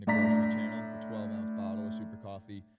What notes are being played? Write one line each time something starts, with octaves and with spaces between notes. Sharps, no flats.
A2 D4 A#5 B6